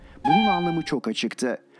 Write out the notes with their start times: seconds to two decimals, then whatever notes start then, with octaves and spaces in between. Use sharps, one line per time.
0.25 G#5
0.29 G5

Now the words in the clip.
Bunun anlamı çok açıktı.